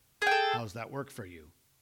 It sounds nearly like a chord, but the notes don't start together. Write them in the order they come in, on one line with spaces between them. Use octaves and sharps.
G#4 G5 A4